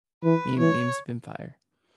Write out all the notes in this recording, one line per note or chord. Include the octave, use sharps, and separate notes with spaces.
E3 B4
E3 C#5